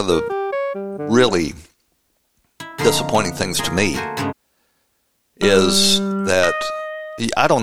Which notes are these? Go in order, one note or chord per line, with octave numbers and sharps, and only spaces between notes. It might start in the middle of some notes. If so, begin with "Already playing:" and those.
A#4
G4
C#5
G3
D3
D#4
F#3
E4
F2 D3 A#3 D#4 F5 C6
B3
F4 G#4 A#4
A3 A#3 F#4 C5 G#5
G2 C#3 G#3 A3 B3
G3
D#5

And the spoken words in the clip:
of the really disappointing things to me is that I don't